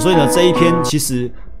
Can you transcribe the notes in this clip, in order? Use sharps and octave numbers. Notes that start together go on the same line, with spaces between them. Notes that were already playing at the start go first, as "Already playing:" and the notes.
Already playing: D#4
B3 G#5
B5
B2 C#6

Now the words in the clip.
所以呢，这一篇其实